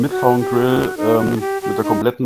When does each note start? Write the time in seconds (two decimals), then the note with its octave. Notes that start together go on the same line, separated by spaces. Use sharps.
0.10 F#4
0.39 G4
0.68 F#4
0.97 D#4
1.19 F#4
1.36 A4
1.40 G4
1.62 G4
1.83 D#4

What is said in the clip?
Midtown Grill ähm, mit der kompletten